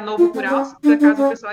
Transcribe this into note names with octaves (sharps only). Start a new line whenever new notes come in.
F4
C4
C4
C#4
D4
D4
C#4